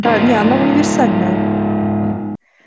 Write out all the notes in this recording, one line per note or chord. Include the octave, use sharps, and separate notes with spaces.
G#3 D#4 F4 B4